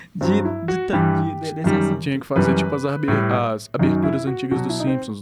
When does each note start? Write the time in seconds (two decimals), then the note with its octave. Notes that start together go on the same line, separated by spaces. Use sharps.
0.21 G2 F#3 C4
0.45 E4
0.68 F#4
0.93 G2 E3 G3 G4
1.64 F#2 D#3 G3
2.36 F#2 E3 G3 B4
3.08 A2 G3
3.79 F#2 D#3 F#3 D#4
4.03 E4
4.27 F#4
4.51 B2 F#3 F#4
4.69 E4
4.80 D#4
4.87 C4